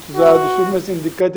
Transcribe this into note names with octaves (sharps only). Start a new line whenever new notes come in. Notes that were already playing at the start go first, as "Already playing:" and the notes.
F#4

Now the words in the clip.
tuzağa düşürmesin dikkat